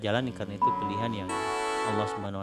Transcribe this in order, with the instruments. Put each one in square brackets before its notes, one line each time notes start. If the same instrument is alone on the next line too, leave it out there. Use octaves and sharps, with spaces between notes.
[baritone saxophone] F#2
[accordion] D3 F#3 [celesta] B5
[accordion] B3 C#4 F#4 [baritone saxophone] E4 [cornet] A4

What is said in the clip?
jalani karena itu pilihan yang Allah Subhanahu